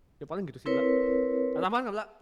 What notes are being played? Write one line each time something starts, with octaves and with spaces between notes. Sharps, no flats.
C4 E4 A#4 B4 C#5